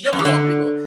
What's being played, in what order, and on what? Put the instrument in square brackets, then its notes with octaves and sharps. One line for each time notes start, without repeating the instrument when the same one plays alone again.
[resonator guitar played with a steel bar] F#2
E3
D3